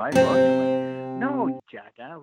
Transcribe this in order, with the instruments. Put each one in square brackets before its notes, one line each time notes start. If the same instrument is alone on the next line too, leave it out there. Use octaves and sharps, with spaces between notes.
[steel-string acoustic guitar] C3 C4